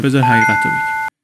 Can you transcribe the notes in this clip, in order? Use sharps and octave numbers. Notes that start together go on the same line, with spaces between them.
A5
F#6
C7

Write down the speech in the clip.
بذار حقیقت رو بگیم.